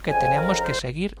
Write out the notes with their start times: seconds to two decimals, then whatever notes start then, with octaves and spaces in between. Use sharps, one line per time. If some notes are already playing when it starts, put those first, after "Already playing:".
0.08 F2 C#3 F3 C4 G#5
0.36 A#4
0.62 C5